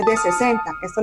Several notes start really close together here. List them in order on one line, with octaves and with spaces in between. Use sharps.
A5 D#6 C#7 F6